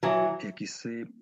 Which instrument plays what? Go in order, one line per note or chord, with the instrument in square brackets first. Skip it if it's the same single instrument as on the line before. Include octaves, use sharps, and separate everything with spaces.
[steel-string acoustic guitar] E3 F#3